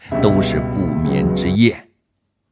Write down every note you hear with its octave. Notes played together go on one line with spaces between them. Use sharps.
C#2 B2 G3 E5
C#2 C#3 F#3 B3